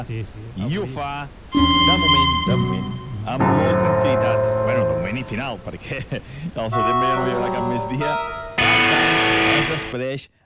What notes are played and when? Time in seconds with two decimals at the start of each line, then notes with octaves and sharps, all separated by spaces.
1.55 E2 C#4 D4 C6
2.47 B2 F#3
3.40 G#1 F#2 A2 C5
6.72 F#4 E5
7.15 F#3 G3
8.00 A#4 E5 D#6
8.59 A2 B3